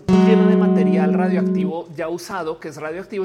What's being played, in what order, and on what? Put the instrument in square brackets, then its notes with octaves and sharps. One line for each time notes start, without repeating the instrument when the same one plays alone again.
[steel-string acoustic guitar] F#3 G#3